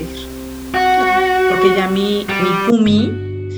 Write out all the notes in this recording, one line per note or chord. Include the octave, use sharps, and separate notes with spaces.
F#4
G3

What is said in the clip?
ir. Porque ya mi, mi Kumi,